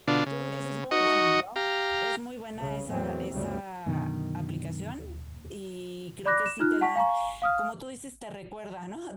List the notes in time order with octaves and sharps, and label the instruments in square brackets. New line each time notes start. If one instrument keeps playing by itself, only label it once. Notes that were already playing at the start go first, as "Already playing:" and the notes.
[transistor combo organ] B2 D3 D4 F4
C#3
D#4 F#4 D#5 C#6
G4 F5 A#5
[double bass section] C2 C#3
E2 A2 F#3 A#3 C4
G1 D2 C#3 G3
[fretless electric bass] F#2 B2 D3 D#3
[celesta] D5 B5 D6 F#6 A#6
E7
D#4 F4 F6 F#6
F#5 A5 C#6 B6
F5 G#5 A#5 C#6
F5 D#6 F6